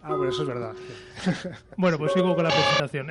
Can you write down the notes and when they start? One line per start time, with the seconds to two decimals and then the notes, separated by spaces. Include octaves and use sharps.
0.09 F#4 D#6
2.05 G4 C#5
2.50 C#5 D5 G#5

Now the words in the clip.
Ah, bueno, eso es verdad. Bueno, pues sigo con la presentación.